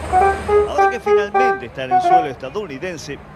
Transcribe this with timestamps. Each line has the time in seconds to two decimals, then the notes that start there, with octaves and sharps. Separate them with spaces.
0.13 F#4
0.21 G4
0.49 G#4
0.78 G4
1.06 G#4
1.34 G4
1.91 F#4
2.04 F4
2.10 F#4